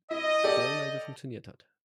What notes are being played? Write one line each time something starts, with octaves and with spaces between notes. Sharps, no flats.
E4 D#5
G4 A4 D5